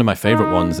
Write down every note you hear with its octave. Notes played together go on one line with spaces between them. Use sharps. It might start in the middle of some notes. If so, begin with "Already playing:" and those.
D#4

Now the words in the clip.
of my favorite ones